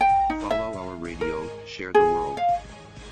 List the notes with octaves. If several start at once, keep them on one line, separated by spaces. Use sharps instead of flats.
G5
D#4
E5
A#4
G#4
F5